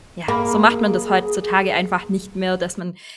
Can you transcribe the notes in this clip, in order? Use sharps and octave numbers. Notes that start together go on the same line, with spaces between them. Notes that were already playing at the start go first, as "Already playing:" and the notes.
A#3 G#4 B5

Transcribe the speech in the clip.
ja, so macht man das heutzutage einfach nicht mehr, dass man